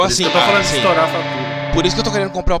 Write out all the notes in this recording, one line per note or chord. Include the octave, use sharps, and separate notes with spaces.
C#3 D4